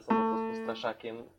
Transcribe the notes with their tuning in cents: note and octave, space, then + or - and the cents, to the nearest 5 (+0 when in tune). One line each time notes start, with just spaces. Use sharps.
A3 +30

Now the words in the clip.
są po prostu straszakiem